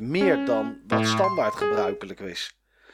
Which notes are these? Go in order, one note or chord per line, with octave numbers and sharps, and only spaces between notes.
C#4
A2
C6
G#4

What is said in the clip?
Meer dan wat standaard gebruikelijk is.